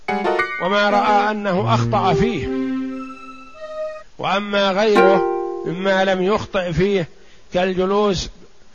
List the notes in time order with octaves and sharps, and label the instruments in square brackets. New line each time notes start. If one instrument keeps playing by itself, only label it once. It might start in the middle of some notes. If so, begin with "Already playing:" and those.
[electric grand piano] G3 G#3 G#4 F#5 C#7
F4 F#4 A4 A#4 D#5 F#5
D6 F#6 A#6 C7 C#7
A#5
B3 F5
B3 G#4
[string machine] A#2
G4
C4
E6
D#5
[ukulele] F4 G4 A#4 G5